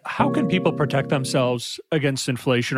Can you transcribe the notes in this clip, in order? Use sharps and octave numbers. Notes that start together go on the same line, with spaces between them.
C3 E3 G3 A#3 C#5